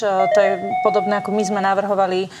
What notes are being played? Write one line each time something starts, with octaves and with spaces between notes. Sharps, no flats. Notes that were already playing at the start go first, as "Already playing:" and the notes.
F5
D#5
F5
F#5